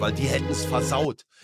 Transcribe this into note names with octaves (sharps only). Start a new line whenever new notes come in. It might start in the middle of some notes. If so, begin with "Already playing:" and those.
Already playing: F2 D#3 G#4
B4
C5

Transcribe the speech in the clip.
weil die hätten es versaut.